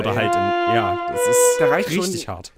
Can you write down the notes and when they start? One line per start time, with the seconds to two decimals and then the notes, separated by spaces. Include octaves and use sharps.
0.21 F4
1.15 B4